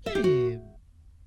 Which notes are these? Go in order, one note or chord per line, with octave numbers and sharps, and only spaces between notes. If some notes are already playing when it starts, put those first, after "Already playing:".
E5
G4
F#4